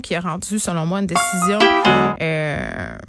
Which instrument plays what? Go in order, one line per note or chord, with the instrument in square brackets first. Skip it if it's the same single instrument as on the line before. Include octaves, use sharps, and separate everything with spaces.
[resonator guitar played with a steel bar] F5 [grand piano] C#6 F6
[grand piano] D#6
[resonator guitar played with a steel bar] E4 G4 [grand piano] F5 G5
[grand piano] E2 D3 F#3 [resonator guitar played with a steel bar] G#3